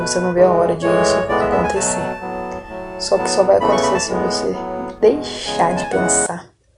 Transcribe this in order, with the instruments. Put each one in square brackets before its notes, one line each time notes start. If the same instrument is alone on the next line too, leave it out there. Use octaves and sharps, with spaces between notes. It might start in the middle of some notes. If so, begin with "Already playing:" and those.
Already playing: [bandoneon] B2 A3 B4
F#2 C#3 E3 G#3
A2 E3 G#3 C#5
A2 G#3 B3 D5
E5
E5
G#5
B2 F#3 A3 A5
A2 F#3 B3
A2 F#3 A3
A2 F#3 B3
E2 C#3 E3 A3 B5
C#6
B5
A5
A2 G#3 B3
A2 F#3 B3
E2 B2 G#3
E2 C#3 G#3 G#5
G#5
A5
G#5
E2 C#3 E3 G#3 F#5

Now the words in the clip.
você não vê a hora de isso acontecer. Só que só vai acontecer se você deixar de pensar